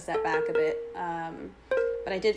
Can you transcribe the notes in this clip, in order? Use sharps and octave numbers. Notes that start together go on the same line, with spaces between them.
A4
A#4
A#4
C5
A#4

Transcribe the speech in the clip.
setback a bit. Um, but I did